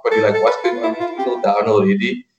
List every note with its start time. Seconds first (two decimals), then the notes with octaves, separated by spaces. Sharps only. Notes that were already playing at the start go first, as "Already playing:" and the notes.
0.11 A4
0.34 A4
0.46 B4
0.64 F4
0.83 E4
1.00 F4
1.18 G4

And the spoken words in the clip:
but you're like, what's going on? We're 2 0 down already.